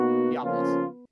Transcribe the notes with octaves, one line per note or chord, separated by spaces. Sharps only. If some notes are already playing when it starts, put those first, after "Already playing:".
Already playing: B2 A#3 B3 D#4 F#4
C#3 F3 A#3 C#4 F4